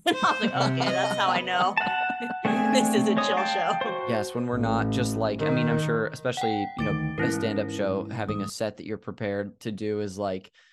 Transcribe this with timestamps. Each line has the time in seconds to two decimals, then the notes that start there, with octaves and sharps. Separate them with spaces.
0.13 C5
0.52 C3
0.85 D#5
1.28 B3
1.77 F#5 A5
2.45 A3 C4 D4 G#4 G#5
3.17 G#3 C#5 D#6
3.37 F5 G5 A5
3.81 F#4 C5
4.51 A1
5.39 D#3
6.37 F#5 G5
6.79 D2 D#3 D6 A6 D7
7.18 G#2 E3 C#4 E4 A#4
8.29 G#2 G#3 D#6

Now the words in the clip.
And I was like, okay, that's how I know this is a chill show. Yes, when we're not just like, I mean, I'm sure, especially, you know, a stand up show, having a set that you're prepared to do is like,